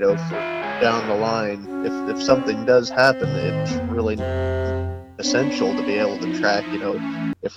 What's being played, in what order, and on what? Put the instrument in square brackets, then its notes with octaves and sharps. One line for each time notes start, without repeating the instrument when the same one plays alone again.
[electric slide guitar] E3
F4 E5
G#3 G#4 C#5 F#5 G#5
B2 D#4 A4 A#4 C5
C#3
[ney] C#4 [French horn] F#4
[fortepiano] C4
[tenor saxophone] C4
[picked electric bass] A#2 D3
A2 D#3
F2 A#3 B3
[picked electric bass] F2 [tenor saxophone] C3
[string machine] B3 C4 D4 C#5 B5
F3 D#4 E4
E3 A3 C#4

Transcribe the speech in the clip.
know for down the line, if if something does happen, it's really essential to be able to track. You know, if